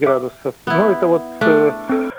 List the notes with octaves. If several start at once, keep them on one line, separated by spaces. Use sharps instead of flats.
E5 D6
B3 E4
A3 D4 G#4 E5
C4 A4